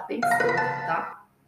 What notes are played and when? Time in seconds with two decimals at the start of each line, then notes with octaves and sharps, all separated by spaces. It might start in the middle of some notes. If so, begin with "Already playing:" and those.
0.23 F5
0.31 A#5
0.40 B4
0.49 B5
0.58 A5